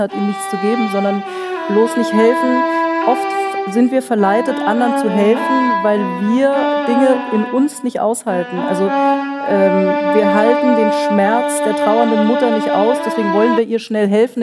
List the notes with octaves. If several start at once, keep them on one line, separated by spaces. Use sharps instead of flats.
G4
F#4
E4
E4
G4
E4
D4
C#4
A3
E4
B3
D4
C#4
B3
B3
D4
C#4
C#4
D4
D4
E4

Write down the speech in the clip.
hat, ihm nichts zu geben, sondern bloß nicht helfen. Oft sind wir verleitet, anderen zu helfen, weil wir Dinge in uns nicht aushalten. Also wir halten den Schmerz der trauernden Mutter nicht aus, deswegen wollen wir ihr schnell helfen,